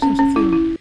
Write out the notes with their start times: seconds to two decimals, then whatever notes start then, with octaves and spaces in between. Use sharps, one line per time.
0.02 C#4
0.19 C#4
0.36 E4
0.53 E4